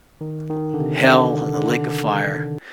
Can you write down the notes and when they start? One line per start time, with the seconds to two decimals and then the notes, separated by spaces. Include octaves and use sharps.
0.21 D#3
0.50 D#3
0.74 D3
0.80 C3
1.09 D3
1.54 D3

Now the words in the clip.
Hell and the lake of fire